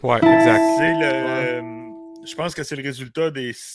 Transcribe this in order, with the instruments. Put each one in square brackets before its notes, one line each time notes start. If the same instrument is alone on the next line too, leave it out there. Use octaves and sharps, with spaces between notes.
[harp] E4 A5